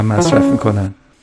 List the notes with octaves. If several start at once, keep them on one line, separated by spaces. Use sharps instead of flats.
F3
E3
C#4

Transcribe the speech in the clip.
مصرف می‌کنن.